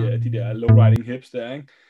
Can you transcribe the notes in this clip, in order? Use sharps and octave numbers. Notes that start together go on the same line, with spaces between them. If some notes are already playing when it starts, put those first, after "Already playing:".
Already playing: A#2
A2